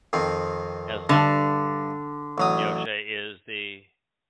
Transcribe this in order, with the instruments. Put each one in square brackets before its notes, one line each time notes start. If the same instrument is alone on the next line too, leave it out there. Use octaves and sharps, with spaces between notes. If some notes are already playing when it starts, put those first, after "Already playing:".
[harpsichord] F2 D#3 C4
[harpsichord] G2 [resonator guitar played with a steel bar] D3
[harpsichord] A1 F#3 D#6